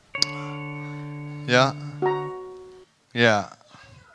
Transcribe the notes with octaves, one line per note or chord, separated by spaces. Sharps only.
D3 C#5
F#4 A#5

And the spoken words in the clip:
Ja. Ja.